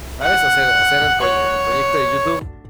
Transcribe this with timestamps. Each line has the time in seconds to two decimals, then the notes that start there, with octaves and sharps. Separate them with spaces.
0.22 F#5
1.21 C#5